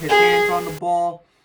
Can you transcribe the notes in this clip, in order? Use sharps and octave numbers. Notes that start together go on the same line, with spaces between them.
G#4